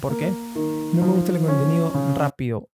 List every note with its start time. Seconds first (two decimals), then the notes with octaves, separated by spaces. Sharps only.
0.09 A#3
0.55 D#3
1.02 F3
1.48 C#4
1.94 C#3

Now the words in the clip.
por qué. No me gusta el contenido rápido.